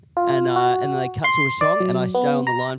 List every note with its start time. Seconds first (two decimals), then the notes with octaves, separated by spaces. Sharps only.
0.17 F4
0.56 F#4
1.24 C6
1.61 D5
1.80 F#3
2.15 B3
2.47 A#5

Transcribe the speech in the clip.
And, uh, and then they cut to a song and I stay on the line